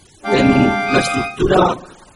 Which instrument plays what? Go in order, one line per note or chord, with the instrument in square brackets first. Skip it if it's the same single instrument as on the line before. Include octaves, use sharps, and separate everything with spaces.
[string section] G3 G#3 D4 [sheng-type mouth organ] F5 G5 D6
[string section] D#6